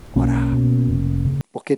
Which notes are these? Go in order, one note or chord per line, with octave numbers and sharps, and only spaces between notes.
B1 A#3 C#4
B2
F1
C#3